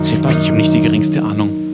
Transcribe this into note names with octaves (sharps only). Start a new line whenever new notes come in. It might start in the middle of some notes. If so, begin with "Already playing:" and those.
Already playing: F#2 D#3 A#3 D#4
F#2 D#3 A#3 D#4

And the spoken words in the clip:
Ich habe nicht die geringste Ahnung.